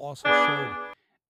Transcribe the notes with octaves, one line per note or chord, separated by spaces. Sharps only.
B3 D4 G#4 D5